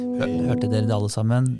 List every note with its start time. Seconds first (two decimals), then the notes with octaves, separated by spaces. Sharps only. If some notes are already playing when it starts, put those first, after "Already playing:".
Already playing: B3
0.31 E2 D3